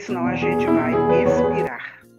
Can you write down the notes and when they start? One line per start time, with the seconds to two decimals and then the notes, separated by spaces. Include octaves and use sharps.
0.08 B2
0.25 E2
0.42 E2 G#4
0.58 B2
0.67 E4
0.75 B2
0.92 E2 G#4
1.08 E2 B4
1.25 E2 C#5
1.37 B4
1.43 G#4